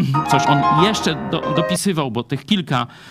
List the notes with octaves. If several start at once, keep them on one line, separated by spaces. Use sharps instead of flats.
D#2 A#5 D#6
G#5
D#2 F5 A#5
F5 A#5
D#2
G#5 C6
C2 A#5 D#6
C2
C3
D#4 C5
D#5